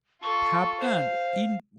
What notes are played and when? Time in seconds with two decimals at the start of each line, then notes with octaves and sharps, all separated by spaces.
0.23 F4 A4 C#6
0.81 C5 F5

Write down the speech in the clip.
طبعا این